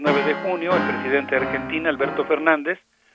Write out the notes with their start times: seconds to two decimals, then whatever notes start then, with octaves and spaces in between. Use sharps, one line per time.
0.06 F3 G#3 C#4 G#4
0.70 G2 F3 G#3 C4
1.35 C#2 C3 G3 C4
1.99 D#3 G3 C#4 F4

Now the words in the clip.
9 de junio, el presidente de Argentina, Alberto Fernández,